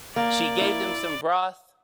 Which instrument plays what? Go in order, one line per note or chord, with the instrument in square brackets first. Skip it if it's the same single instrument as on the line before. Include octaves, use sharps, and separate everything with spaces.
[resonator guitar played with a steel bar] A#3 [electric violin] D5
[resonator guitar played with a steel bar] E4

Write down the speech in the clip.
She gave them some broth